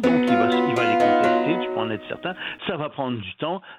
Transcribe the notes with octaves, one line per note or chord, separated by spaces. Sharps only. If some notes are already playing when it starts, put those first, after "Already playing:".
F#3 B3
F4
B3
F4
B3 D#4
F#3